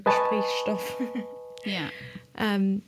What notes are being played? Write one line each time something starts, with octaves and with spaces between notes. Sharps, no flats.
B4 D#5 G#5 A5 B5 C#6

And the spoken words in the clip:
Gesprächsstoff. ja. Ähm,